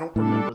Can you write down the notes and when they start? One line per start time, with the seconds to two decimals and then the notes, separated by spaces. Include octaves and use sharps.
0.16 A2 G3 D4 A4